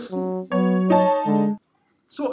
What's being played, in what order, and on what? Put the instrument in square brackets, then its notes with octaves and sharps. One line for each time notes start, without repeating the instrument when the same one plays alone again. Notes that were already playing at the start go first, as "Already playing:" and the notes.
[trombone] F#3
[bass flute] F#3 [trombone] B3 [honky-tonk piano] C#5
[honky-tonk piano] D#4 A5 [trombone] C#5
[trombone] D3 [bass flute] G#3